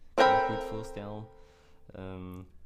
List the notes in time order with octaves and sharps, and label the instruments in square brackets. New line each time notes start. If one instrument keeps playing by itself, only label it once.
[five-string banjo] C4 A4 A#4 G5 B5